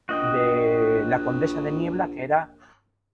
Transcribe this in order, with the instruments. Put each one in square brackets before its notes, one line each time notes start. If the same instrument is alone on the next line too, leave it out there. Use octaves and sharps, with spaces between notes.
[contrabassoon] A#1 [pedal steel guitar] F#4 D#5 G5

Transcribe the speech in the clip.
de la condesa de Niebla, que era,